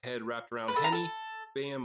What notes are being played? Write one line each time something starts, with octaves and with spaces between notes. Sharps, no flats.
B4
A4
A#5
A4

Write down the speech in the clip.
head wrapped around Henne, bam,